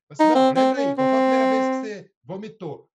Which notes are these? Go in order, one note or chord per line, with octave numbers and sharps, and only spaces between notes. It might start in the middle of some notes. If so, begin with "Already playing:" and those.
D#4
C4
C4
C#4
C4